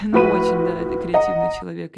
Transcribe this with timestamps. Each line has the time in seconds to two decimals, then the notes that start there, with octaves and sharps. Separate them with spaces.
0.12 A2 F3 F#4 B4 B5 D#7
1.14 D#5 F#5 A#5